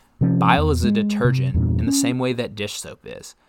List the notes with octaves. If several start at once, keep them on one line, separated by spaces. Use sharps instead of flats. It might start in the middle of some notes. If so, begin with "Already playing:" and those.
C3 F3 C#4
E2
G#3
C3
E2 G2 A#2
C#4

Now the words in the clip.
Bile is a detergent in the same way that dish soap is.